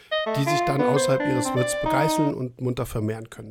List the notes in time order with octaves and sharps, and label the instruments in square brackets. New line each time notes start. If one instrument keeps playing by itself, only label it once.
[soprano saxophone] D#5
A3
F4
B3
C5
D4
C4
D5
D#4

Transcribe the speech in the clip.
die sich dann außerhalb ihres Wirts begeißeln und munter vermehren können.